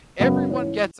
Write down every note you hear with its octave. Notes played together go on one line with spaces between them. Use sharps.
F#2 C#3 G#3 B3
G#2 E3 C#4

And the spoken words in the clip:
everyone gets